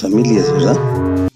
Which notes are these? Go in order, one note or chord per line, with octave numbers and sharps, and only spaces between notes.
C#3
C#3
D3
C#3
B2
F#2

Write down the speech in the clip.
familias, ¿verdad?